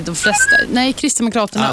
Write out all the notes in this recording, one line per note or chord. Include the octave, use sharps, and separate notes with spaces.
F#6
G#5
G6
G#6